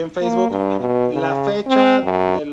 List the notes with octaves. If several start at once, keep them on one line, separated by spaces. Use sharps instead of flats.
A#3
G2
B2
C#3
C4
F#2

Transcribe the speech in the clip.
en Facebook, la fecha del